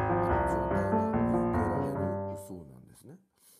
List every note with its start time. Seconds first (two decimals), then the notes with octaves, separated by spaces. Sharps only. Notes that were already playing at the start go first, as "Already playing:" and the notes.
Already playing: G#1
0.09 F3
0.30 C2
0.51 F3
0.71 G2
0.92 A3
1.13 A#1
1.33 F3
1.53 G1
1.75 C#3
1.95 G2